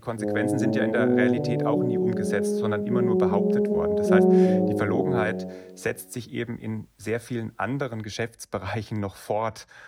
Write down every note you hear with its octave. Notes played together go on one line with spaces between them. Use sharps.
G#2
A2
B2
D3
F#3
G#3
F#3
G#3
G#3
F#3
G#2
F#2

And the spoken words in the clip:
Konsequenzen sind ja in der Realität auch nie umgesetzt, sondern immer nur behauptet worden. Das heißt, die Verlogenheit setzt sich eben in sehr vielen anderen Geschäftsbereichen noch fort.